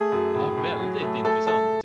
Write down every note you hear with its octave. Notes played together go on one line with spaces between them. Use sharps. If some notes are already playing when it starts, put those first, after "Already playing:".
Already playing: A3 G#4
F#2
A2
A2
F#3
A3
A3 A4
A3 A4